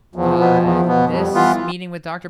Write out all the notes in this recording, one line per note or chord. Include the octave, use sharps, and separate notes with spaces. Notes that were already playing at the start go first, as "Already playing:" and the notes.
E2 F3
B2 B3
E2
B2 B3
F2 G3
E3 B3 F4